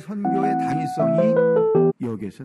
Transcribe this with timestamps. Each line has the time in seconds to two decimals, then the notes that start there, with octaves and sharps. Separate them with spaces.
0.25 E3 A3 C4 E4 F#5
0.43 F#5
0.99 E3 A3 E4 E5
1.18 C5
1.37 B4
1.56 A4
1.75 E3 B3 G4